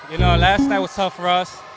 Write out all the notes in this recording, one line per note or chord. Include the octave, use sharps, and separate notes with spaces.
B1
C#4